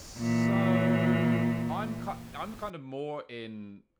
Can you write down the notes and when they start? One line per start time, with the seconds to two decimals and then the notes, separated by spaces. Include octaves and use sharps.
0.19 A#2 E3